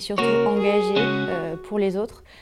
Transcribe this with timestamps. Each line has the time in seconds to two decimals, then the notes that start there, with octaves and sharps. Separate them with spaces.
0.18 C#3 A#3 F#4 A#4 C#5
0.57 G#4
0.96 C#3 G#3 C#4 F#4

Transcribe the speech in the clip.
surtout engagées pour les autres.